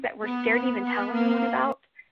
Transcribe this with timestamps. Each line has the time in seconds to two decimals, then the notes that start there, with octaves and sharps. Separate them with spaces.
0.23 B3
0.53 B3
0.83 B3
1.13 A#3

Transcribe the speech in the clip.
that we're scared to even tell anyone about